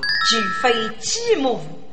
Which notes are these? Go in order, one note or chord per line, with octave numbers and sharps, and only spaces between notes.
G#6
A6
A#6
E6